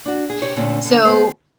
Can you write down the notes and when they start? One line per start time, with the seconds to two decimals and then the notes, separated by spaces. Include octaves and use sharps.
0.06 D4 F#4
0.30 G#4
0.42 C3 G4 C#5
0.56 A#2 D3 A3 C4 C#4
0.85 D3
1.05 D#2 G#2 B3 C5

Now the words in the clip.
So,